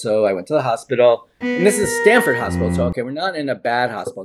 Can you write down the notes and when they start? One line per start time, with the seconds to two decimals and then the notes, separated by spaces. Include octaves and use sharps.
1.42 B3
1.78 A#4
2.45 F2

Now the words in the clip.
So I went to the hospital. And this is Stanford Hospital. So, okay, we're not in a bad hospital.